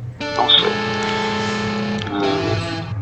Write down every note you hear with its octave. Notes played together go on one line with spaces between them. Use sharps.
D4 A4
F3 G#3
E3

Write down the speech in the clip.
não sei. E,